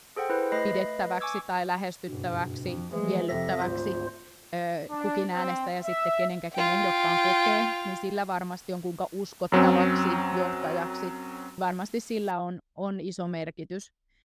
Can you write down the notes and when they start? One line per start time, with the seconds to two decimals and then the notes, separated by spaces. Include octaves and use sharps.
0.16 G#4 A4 C5 F#5 G5
0.30 E4 B4 C5
0.52 A3 B4 D#5 B5 A#6 C7
1.20 G#5 C#6 D6 E6 G#6
2.09 F#1 G2 B2
2.64 F2
2.93 E3 F3 G#3 A3
3.29 F2 C3 A4 E5 A#6
3.61 G#1 D2 F4 C5
4.90 D4
5.32 C4
5.84 E5
6.53 F4 G5
9.52 F#2 F#3 C4 C#4